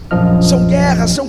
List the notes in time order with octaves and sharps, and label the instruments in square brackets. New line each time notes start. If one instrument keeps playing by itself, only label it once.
[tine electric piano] A#1 F#2 F3 D#5 F6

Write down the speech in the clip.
São guerras, são